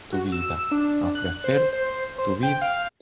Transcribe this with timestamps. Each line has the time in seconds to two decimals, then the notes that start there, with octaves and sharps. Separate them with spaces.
0.12 F#4
0.32 E6
0.71 D4
1.15 F#6
1.44 C5
1.73 C5
2.18 C5
2.43 G5
2.62 F5